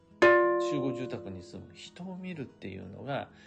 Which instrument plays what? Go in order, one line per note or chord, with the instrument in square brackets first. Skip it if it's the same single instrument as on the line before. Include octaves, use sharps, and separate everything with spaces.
[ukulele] F4 D5